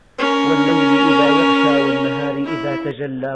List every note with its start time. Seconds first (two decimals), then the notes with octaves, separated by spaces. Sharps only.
0.18 C#4 A#4
2.44 E4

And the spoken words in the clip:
والليل إذا يغشى والنهار إذا تجلى